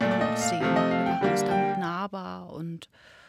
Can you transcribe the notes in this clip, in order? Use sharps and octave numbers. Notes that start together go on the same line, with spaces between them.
A#2 A3 D5
D5
D#5
F5
C3 F3 A3 F5
D#5
F5
G5
D3 G3 A#3
G5